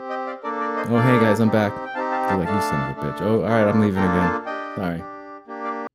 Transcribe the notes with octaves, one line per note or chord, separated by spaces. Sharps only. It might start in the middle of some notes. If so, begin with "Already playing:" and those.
Already playing: C4 G4
D#5 G5
D5 F5
A#3 D4 A4 A#4 D5
A#4 D5
C5 D#5
A#3 D4 A4 D5 F5
C4 D#4 G4
G5
C4 D#4 G4 F5 A5
F5 A5
F5 A5
A3 D4 A4 F5 A5
A3 D4 A4
A#3 D4 F4 A4
A#3 D4 F4 A4 G5 A#5
F5 A5
D4 G4 D#5 G5
D4 G4
A#3 D4 G4
D5 F5